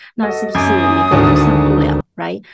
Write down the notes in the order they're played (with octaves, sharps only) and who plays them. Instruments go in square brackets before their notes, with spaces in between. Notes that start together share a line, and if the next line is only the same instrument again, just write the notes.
[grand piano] F#4 A4 D#5
[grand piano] F#2 [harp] G#5 D6 [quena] D#6
[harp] G#1 D2 [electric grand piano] D4 F#4 [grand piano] A5